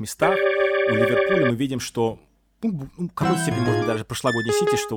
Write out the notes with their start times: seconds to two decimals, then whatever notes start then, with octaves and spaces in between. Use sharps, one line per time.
0.22 G4 C#5 D5
3.21 E3 G3 C4 E4 F#5 E6
3.33 G6
3.51 A2 F4 G#6
3.66 D#4 G#4
3.82 D6
4.27 A6
4.49 G#4
4.67 G#4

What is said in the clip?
местах, у Ливерпуля мы видим, что ну, в какой-то степени, может быть, даже прошлогодний Сити, что